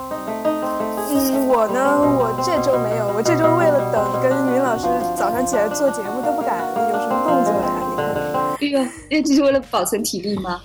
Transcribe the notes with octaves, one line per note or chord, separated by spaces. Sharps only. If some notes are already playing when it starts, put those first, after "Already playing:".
Already playing: C4
D#4
A3
D#4
C4
A3
G#4
D#4
A3
C4
G3
C4
B2
C4
C4
B2
B2
B2
B2
B2
B2
G3
B2
C4
B2
D4
F#4
F#4
F3
F3
F3
F3
D4
D4
D4
F#4
A#3
A#3
F#4
A#3
D4
C4
F3
G#3
C4
C4
D3
D3
C4